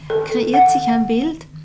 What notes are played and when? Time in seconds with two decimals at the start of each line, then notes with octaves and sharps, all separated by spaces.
0.10 A4
0.54 F#5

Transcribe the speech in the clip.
kreiert sich ein Bild,